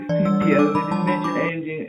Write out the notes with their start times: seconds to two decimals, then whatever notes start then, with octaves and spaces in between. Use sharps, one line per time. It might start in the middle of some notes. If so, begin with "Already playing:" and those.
Already playing: D4
0.09 E3 D5
0.25 G3 E6
0.41 E3 E6
0.52 E6
0.58 D4 D6
0.75 E3 B5
0.91 G3 A5
1.07 D4 B5
1.24 D4 D6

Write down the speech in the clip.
is the CPL. They didn't mention anything